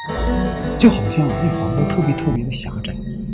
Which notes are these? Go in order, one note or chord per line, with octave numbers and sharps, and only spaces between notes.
E2 A3
B3
F#3
A3
D3
B3
G3 B3
E3
A2
A2
G3
E3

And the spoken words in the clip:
就好像那房子特别特别的狭窄，